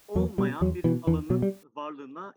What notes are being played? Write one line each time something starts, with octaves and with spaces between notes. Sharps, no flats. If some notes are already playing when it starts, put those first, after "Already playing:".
E2 F#3
B2 G3
E2 F#3
B2 E3
E2 E3
B2 F#3
G3